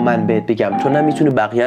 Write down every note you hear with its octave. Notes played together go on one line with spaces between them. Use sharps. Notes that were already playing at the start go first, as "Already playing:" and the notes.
Already playing: G#2 F3 A#3 F#5 G#5
A2 F#3 A3 C4 G5
G#5
F5 G5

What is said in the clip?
من بهت بگم. تو نمی‌تونی بقیه